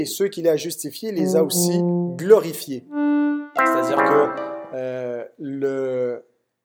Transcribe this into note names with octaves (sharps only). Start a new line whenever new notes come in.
F#3
F3
D4
C4 E4 E5 F5
C#3 G3 C4
D5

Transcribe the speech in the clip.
Et ceux qu'il a justifiés, il les a aussi glorifiés. C'est-à-dire que euh, le,